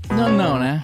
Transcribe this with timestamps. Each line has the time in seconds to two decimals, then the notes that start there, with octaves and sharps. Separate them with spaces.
0.10 B2
0.26 C#4 C#5
0.42 B2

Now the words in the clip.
Não, não, né?